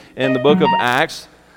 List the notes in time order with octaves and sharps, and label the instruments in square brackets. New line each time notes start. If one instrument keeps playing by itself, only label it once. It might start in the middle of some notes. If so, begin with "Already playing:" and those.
[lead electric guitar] D#5
F#3
A#5